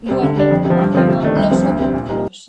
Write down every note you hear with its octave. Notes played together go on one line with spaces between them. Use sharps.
C3 G3
D3
G3 D4
F2
C3
F3
G2
D3 F3 C4 F4
C3
D#3 A3 D4
C2
C3 F3 C4
D2
C3 G3 C4
A#2
G3 A#3 D#4